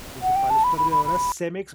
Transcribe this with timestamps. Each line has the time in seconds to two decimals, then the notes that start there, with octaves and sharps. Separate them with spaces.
0.22 F#5
0.36 G5
0.50 A5
0.64 B5
0.77 B5
0.91 B5
1.05 B5